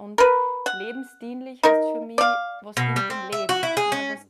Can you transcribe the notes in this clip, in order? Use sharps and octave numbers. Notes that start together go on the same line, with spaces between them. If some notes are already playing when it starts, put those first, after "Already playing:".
A#4 B4
F#5
D#4 A#4
D5 F5
B2
G3
C4
E5
F#4
E4
G#4
C#4